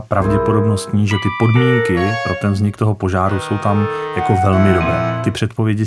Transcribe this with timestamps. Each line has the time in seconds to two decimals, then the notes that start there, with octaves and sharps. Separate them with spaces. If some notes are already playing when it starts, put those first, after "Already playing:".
0.20 C2 G2 C4 E4 G#4 A#4 C5
1.11 B5 D6
1.55 A4 A#4 F#5 A#5
1.95 C#5 F5
3.26 D#3 B4 F#6
3.68 A4
4.15 F#5
4.51 F2 E4 F#5
4.81 A#2 C4 E4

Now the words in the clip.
pravděpodobnostní, že ty podmínky pro ten vznik toho požáru jsou tam jako velmi dobré. Ty předpovědi